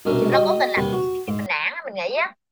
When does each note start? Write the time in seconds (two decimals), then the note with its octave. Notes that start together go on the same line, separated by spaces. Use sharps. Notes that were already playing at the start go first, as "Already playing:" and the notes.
0.05 C2 B2 C#4 D4 A#4 E5
0.32 F#4 D#5 G5
0.77 D#2 C3 G3 B4 F#5
0.93 F#4
1.28 G#2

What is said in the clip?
Nó cố tình làm cho mình nản mình nghĩ á.